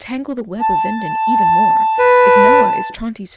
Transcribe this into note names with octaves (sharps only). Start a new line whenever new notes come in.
A5
B4